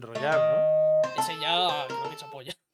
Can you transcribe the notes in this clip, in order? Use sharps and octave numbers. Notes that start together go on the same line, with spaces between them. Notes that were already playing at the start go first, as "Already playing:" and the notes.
A3
D#3
C5
A4
C5
A#4
A4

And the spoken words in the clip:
Royale, ¿no? Ese ya creo que echa polla.